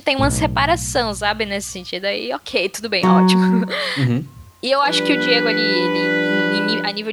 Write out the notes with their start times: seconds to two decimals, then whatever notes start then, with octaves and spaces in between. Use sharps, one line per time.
0.19 B1 A2
3.03 F#3
4.84 F3 G3 D4 B4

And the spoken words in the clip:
tem uma separação, sabe? Nesse sentido aí, ok, tudo bem, ótimo. Uhum. E eu acho que o Diego ali, ele, ni- a nível